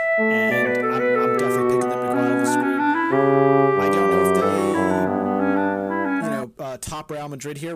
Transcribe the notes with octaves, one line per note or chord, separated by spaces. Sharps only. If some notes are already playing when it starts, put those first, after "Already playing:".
Already playing: E5
A3
B2 D5
B4
A4
B4
A4
G4
F#4
B3
C#4
D4
C#4
D4
E4
C#3 G4
G2
F#2
G2 A4
F#4
F#2 E4
D4
G2 B3
B3
C#4
D4
E4
C#4
A3